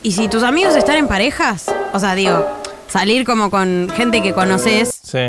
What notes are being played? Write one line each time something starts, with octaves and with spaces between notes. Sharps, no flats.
A#3
D#3 F3 G3
G4
D4 G#4
E4
G#2
B2
C5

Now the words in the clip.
Y si tus amigos están en parejas, o sea, digo, salir como con gente que conoces, Sí.